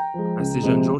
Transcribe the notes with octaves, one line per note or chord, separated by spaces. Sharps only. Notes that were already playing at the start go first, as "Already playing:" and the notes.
Already playing: G5 A#5
F3 G#3
C#2
C3 F3 G#3